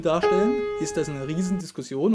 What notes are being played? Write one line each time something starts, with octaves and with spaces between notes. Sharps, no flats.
G#4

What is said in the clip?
darstellen, ist das eine Riesendiskussion